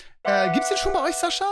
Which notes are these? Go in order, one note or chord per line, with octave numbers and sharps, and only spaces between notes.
B4 E5 F#5 C6 D6 F#6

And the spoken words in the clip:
äh, gibt's den schon bei euch, Sascha?